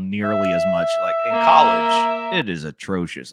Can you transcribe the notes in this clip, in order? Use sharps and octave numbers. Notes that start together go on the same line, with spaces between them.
E5
A#3 A#4